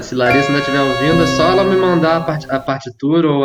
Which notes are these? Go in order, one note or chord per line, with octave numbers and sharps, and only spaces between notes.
C#5 F5 D7
C3